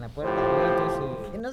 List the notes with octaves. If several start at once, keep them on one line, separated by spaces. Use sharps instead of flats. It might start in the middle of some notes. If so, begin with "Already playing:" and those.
A2 F3 G4 C5